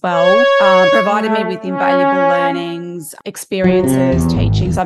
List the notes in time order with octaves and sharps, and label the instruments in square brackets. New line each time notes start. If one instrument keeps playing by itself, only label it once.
[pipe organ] C#5
A3
C#4
[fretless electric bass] F#3
C3
E2
G#1
E1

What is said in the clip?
well. Um, provided me with invaluable learnings, experiences, teachings. I